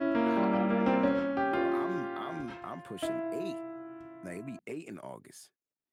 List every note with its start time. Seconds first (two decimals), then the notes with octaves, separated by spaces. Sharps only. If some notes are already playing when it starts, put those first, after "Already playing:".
Already playing: C#4 E4
0.15 A#3
0.36 G3
0.53 G3
0.70 A#3
0.86 C4
1.03 C#4
1.37 G4
1.53 F4
3.02 E4